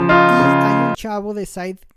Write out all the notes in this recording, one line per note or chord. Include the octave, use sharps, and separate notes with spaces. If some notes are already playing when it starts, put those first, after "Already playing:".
Already playing: C#3 F3
D#4 F4
C#3